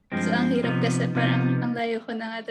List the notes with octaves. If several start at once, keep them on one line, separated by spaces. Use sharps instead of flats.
G2 F3 G#3 C4
C3 F3 B3 D#4
C3 F3 B3 D#4